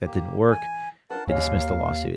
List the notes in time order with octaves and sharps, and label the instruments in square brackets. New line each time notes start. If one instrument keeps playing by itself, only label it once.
[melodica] A#3 G4
[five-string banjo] E3 [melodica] G#5
[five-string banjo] D4 F4 B4 [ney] A#4 [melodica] F#5 A5
[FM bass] D#2 [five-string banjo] F#3 C#5 D#5 [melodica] C#4 [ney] F5
[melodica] A#4